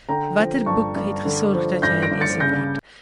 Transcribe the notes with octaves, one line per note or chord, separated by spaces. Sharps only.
D3 G5 A#5
F3
G2 A5 C#6
G2
D3
F3
G2 G6 A#6
A#6 D7
G2
A6 C#7
C#3 G6 A#6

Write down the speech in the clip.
Watter boek het gesorg dat jy 'n leser word?